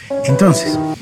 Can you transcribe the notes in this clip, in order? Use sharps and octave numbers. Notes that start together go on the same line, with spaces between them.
C#4
B4
E4
D#3